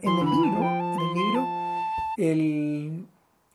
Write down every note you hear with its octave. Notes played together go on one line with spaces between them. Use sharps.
E3 C6
D3 B5
E3
A5
F3
G5
A5
C6
C6
A5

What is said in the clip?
En el libro, en el libro, el,